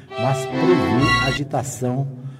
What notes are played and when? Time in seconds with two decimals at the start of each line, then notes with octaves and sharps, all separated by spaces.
0.10 G4 E5
0.50 C4 E4 F#4 A4 C5
0.98 A#1 C#6 F6 B6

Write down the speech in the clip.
mas prevê agitação